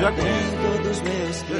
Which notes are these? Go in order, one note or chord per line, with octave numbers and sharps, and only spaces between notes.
G3 D4 D5
G3 B3 D4 A4
G3 B3 D4